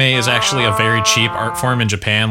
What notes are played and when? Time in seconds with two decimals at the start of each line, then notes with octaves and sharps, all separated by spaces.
0.13 G3
0.29 A3
0.44 G3
0.60 A3
1.21 F3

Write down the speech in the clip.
is actually a very cheap art form in Japan.